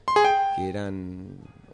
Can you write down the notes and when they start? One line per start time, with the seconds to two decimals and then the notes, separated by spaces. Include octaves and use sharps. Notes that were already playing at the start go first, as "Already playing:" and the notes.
0.08 C6
0.16 G#4
0.25 G5